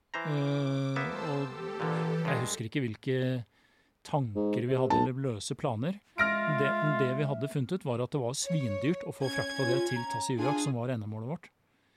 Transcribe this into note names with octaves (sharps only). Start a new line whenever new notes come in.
E3 C5 A#5 D6
A#3 B3 C5 E5 A5 E6
G4 A4
A#2 D3 E3
G2 G#3
G#2
C3
B1 A5
G#3 F4 E5 F6 A#6 D7
C#5
C#4 G#6
F4
A#5
D4 F4 G#4 G#5